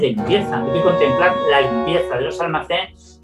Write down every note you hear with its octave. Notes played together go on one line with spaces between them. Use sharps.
D#2 B2 D#3
C#5 A#5
F#4 F5 G#5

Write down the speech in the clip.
de limpieza. Hay que contemplar la limpieza de los almacenes